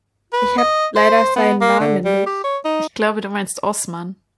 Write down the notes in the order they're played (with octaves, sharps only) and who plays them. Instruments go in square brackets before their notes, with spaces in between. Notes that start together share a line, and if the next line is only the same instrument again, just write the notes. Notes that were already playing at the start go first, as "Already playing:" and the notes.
[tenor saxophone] B4
D#5
C5
B3
A#3
D3
G3
G4
C#5
D#4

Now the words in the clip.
ich habe leider seinen Namen nicht. Ich glaube, du meinst Osman.